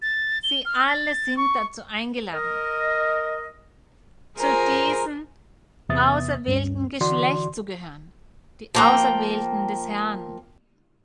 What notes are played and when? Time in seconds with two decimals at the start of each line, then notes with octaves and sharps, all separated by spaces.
0.02 A6
0.43 G7
0.65 F6
0.87 A6
1.37 C#6
2.34 A#4 D#5
4.38 F4 G#4 A#4 C5 G#5 A#5
5.89 E2 C3 B3 E5 D#6 A6
6.47 D2 G2 C#4
7.01 D3 E3 F#4 D5 C6
8.75 F3 A#3 G5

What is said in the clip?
sie alle sind dazu eingeladen, zu diesem auserwählten Geschlecht zu gehören, die Auserwählten des Herrn,